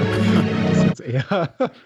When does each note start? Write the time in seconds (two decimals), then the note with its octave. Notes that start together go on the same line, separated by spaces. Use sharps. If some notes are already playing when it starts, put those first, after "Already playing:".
Already playing: G#2 F#3 A3 C#5
0.26 F#2 D#3 F#3 A3 D#5